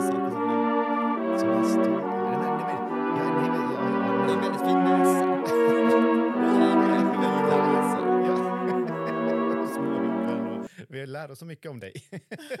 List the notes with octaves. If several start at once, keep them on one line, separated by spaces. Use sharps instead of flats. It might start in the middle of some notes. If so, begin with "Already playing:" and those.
Already playing: G3 C#4 F#4
A#3 D4 A#4 D5
G3 A#3 E4 G4 C#5
G3 A#3 D4 F#4 A#4
E3 B3 D4 G4 B4
G3 A#3 C#4 G4 B4
F#3 C#4 F#4
A#3 E4 A#4 C#5
G3 B3 E4
D3 G3 B3 D4 A#4
F#3 B3 F#4
E3 A#3 E4 G4 C#5
G3 A#3 C#4 E4